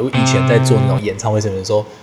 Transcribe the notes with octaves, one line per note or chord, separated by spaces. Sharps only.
C3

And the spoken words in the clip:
我以前在做那种演唱会什么的时候，